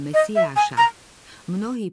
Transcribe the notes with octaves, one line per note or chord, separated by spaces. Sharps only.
D#5
E5
G#5
A#5